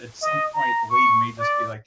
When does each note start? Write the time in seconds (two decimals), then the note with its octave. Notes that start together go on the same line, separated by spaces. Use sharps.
0.22 D#5
0.54 A#5
0.90 C#6
1.39 D5